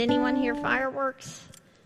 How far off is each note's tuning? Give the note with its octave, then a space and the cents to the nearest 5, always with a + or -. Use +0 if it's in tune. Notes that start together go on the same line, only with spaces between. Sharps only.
D4 -15